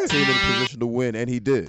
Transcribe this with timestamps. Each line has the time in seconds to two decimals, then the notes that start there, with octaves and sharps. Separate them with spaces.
0.10 G3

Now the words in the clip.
that team in a position to win, and he did.